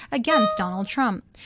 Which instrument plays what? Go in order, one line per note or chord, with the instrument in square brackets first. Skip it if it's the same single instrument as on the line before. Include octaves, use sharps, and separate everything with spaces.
[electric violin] D#5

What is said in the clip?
against Donald Trump.